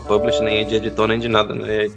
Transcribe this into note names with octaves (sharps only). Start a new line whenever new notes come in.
D3 F#4 E5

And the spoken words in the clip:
publish, nem de editor, nem de nada, né?